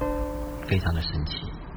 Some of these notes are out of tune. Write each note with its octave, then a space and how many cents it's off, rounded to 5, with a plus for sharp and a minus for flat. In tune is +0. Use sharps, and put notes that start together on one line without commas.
D4 +5 C5 -25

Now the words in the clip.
非常的神奇，